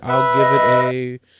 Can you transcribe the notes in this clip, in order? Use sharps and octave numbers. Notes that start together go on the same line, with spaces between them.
B4 E5
D#5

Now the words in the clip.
I'll give it a